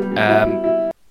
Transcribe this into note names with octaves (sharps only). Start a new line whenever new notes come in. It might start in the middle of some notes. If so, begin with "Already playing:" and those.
Already playing: G3 B3
G3
E4
E4
E4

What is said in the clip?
Ähm,